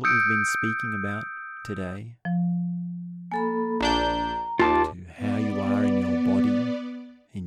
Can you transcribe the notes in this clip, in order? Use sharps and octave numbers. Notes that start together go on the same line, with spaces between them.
D#6 E6 G6 C#7 D7
F3
A#3 A4 G#5 B5
A#1 D4 A#5 G6
D#2 F4 A5 D6
B3 D5